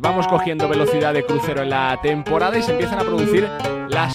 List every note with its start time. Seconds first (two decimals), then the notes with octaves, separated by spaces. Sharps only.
0.04 F#3 F#4
0.59 G3 G4
0.73 G#3 G#4
0.87 B3 B4
1.01 C4 C5
1.15 B3 B4
1.29 A#3 A#4
1.43 E3 E4
1.57 F3 F4
1.70 F3 F4
1.89 F#3 F#4
2.07 G3 G4
2.26 G#3 G#4
2.39 A3 A4
2.54 A#3 A#4
2.67 B3 B4
2.81 A#3 A#4
3.00 A3 A4
3.18 G#3 G#4
3.37 D3 D4
3.59 C4
3.64 C#3 C#4
3.92 C3 C4